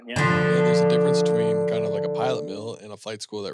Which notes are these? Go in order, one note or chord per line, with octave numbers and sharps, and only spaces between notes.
D3 F3